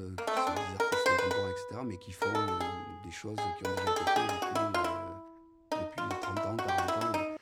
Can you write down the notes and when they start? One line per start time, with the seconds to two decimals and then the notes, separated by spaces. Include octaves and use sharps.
0.18 A#3
0.27 A3
0.37 C4
0.47 D4
0.56 G#4
0.80 A#4
0.92 B4
1.06 C5
1.18 B4
1.31 B4
2.22 A#4
2.35 A4
2.48 A4
2.60 G#4
3.38 G#4
3.65 B4
3.77 B4
3.87 A4
3.96 G#4
4.07 G4
4.16 G#4
4.29 G#4
4.42 F#4
4.55 E4
4.74 F4
4.84 E4
5.72 D#4
5.98 F4
6.11 F#4
6.23 F4
6.37 E4
6.59 F#4
6.68 G4
6.78 F#4
6.88 E4
7.01 E4
7.14 D#4